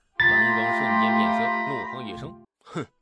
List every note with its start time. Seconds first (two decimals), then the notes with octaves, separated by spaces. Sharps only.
0.20 A3 F4 G4 A#5 B5 A6